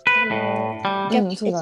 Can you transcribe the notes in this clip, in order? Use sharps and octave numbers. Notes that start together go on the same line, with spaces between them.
B4
A2
G3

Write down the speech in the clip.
あの。ギャップ、うんね。